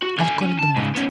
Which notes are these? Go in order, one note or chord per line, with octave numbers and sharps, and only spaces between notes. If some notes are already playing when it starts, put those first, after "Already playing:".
F#4
D3 G#5
C#4
A5
G#2 C#3
B3 C#4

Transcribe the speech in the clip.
על כל דמות.